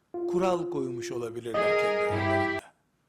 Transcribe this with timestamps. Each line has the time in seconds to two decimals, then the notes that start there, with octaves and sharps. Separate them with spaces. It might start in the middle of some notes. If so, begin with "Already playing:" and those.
0.14 F4
1.54 G#4 A#4 D#5
2.10 G2 E4 G4